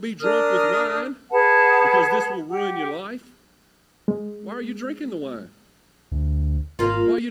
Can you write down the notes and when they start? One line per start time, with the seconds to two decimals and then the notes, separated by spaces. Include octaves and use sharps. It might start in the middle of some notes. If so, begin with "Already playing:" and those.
0.21 D4 A#4 D#6 F6
1.31 G#4 B4 F#5 A5
2.50 G4 F#5
4.08 G#3
6.12 D2
6.79 G#1 A#3 F4